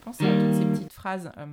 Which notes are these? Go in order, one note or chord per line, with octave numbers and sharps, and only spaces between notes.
D#3 G3 A#3